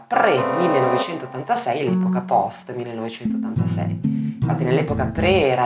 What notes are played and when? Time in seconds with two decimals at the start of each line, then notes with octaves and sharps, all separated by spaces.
0.13 C#3 D5 F6
0.36 C#3 G3 A3 B3 C4
1.88 F#3
3.25 A3 C4
3.56 G#2 B2 E3 F#3
4.04 D3 A3 C4
4.42 B2 D#3 E3
4.88 F1 E2 A2
5.16 F1 D2 G2 G#3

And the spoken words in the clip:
pre-1986 all'epoca post-1986. Infatti nell'epoca pre era